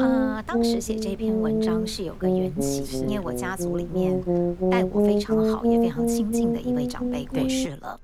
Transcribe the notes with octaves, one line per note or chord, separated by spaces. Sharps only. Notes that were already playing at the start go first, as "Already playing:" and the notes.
Already playing: C4
A#3
A3
A3
F#3
C#3
C3
B2
F3
F#3
F3
F#3
G#3
A3
A#3
A#3
A#3
B3
B3
C4